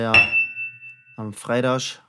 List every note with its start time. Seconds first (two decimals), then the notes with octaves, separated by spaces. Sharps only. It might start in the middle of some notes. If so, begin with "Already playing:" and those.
0.14 E7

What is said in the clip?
ja am Freitag